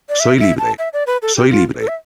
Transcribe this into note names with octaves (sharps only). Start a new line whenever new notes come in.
D5
E5
E5
A5
E5
D5
B4
A4
G4
F4
A4
E5